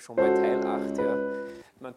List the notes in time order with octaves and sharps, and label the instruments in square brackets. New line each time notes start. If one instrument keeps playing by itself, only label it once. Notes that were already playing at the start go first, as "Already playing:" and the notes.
[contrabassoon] C#2 [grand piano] F#4 A4 C5
[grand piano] B4